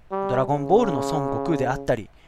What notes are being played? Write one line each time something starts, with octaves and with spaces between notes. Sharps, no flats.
G3
C#3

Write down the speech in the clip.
ドラゴンボールの孫悟空であったり、